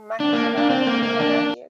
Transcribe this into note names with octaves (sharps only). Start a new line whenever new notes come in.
D4
A#3
D4
C4
A#3
A#3
D4